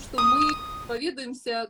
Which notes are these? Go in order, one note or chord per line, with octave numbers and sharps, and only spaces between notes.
D#6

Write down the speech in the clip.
что мы поведаемся,